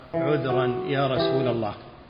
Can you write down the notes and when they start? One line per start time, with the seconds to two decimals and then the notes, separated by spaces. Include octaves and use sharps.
0.14 E3
0.49 F#4
1.16 E3 G4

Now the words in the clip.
عذرا يا رسول الله.